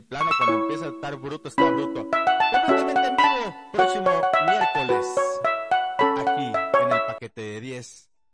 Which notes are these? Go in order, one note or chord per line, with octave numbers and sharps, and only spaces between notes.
C#6
E6
C#6
E4 C#5
C#4 E4 B4 B5
E5
F#5
A5
F#5
C#4 F#4 A4 E5
F#5
B5
A5
F#4 C#5 F#5
C#5
F#5
E5
F#5
A5
A5
F#4 B4
C#5
E5
F#5
C#4 A4 C#5 B5
F#5
E5
C#5
E5